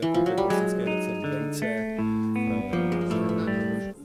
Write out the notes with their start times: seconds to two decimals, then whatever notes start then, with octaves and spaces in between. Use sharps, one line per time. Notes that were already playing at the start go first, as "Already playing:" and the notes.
0.02 E3
0.14 F3
0.26 F#3
0.38 G3
0.50 F#3 G#3
0.87 D#4
1.24 D3
1.62 A3
1.99 A2
2.36 B3
2.73 F3 A#3
2.92 G#3
3.01 A#3
3.10 A2 A3
3.29 A3
3.47 G3